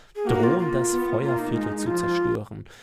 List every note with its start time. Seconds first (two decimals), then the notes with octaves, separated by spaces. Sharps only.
0.16 G#4
0.27 A#3 F#4
0.43 F4
0.59 A#3 F4
0.91 B3
1.22 A#3 F4
1.39 D#4
1.55 G#3
1.77 D#4
1.87 F3 F4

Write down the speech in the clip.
drohen das Feuerviertel zu zerstören.